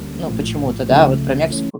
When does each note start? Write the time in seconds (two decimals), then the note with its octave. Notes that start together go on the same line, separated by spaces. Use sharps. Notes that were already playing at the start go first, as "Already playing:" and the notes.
Already playing: D2 D3 G3 A#3 C#4
0.27 A#1 A2 F3
0.88 C#2 C#3 F3 A3
1.50 E3 A3 C#4